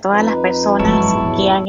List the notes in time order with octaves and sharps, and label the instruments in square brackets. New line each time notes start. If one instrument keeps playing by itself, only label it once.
[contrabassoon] F2 [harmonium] D#4 B4
[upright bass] G#2 F3 [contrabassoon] F#3 [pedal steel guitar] E4 C#5 A5
[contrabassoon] E2 [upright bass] B2